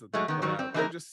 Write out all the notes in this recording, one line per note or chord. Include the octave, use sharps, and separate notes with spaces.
F#3 G#3 A3
D#3 B3
D#3 F#3 G3
C4
E3 A#3 D#4 G4 G#4 A#4